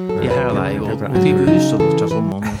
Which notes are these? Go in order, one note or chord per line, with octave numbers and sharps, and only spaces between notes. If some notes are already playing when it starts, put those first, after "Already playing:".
Already playing: F#3
A4
D#2
B4
C#3
C#3
F#3 F#4
C#3 D#4
E3 A4
E3 B4